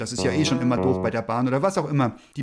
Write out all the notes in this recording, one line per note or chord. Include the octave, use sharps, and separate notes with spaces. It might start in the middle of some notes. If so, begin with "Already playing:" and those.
F#2
E3
F#2